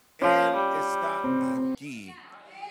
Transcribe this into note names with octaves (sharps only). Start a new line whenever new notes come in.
F3 C#4
G3
C4
C4